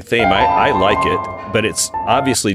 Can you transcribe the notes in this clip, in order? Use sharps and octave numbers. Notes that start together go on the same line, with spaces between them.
F5
G5
B5
A5
A5
C6
C6
A5
F5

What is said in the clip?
theme. I, I like it, but it's obviously